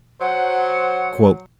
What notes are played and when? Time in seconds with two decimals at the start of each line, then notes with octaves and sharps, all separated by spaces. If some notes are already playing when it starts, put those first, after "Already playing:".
0.21 F#3 C5 F#5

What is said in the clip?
Quote,